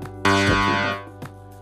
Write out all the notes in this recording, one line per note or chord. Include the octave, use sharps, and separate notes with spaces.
G2